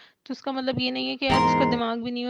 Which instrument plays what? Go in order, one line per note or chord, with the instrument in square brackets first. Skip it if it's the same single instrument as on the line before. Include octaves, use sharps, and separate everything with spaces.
[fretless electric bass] E2 G#2 [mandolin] A#4 A#5 C6